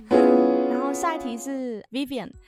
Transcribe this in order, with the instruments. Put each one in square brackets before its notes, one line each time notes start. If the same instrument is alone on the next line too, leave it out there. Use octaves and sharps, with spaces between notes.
[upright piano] B3 C#4 E4 F4 G#4